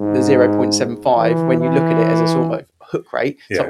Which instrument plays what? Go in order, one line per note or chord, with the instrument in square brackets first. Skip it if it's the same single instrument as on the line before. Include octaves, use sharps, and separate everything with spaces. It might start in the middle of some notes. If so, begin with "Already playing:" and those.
Already playing: [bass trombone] G#2
E3
E3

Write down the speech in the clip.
the 0.75, when you look at it as a sort of hook rate, it's like,